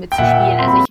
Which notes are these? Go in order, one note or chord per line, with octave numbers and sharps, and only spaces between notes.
G5
A#2 E5 F#5
G3 C4 C6
B5